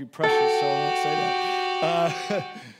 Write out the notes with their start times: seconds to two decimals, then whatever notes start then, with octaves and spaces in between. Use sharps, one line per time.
0.24 F#4 G4 A4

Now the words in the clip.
you precious, so I won't say that. Uh,